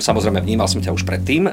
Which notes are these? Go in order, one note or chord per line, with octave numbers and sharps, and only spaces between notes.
F#1 F#2 C#3 F3